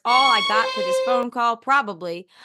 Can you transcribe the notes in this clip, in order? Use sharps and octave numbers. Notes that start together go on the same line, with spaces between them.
C#6
C5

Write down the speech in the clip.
all i got for this phone call probably.